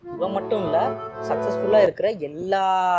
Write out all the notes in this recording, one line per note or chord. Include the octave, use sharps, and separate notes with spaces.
F4
A2 F#3 A3 E4
F4
F#4
F#4
G#4
A4
A4
A2 F#3 A3 C5
A#4
B4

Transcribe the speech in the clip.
இவன் மட்டும் இல்லை சக்ஸஸ்ஃபுல்லாக இருக்கிற எல்லா